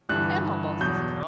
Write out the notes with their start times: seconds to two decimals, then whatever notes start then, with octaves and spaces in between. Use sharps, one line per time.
0.09 G1 G2 E3 F#6
0.80 E2 B2 F#3 G6